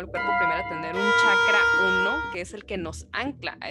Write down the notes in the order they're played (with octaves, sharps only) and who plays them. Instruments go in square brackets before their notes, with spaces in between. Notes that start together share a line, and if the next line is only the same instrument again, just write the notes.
[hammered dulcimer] F5 B5
[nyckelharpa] A#4 [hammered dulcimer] B5